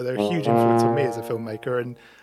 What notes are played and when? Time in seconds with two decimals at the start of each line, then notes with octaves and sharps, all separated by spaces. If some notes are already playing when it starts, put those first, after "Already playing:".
0.17 G#2
0.46 A#2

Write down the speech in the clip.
They're a huge influence on me as a filmmaker, and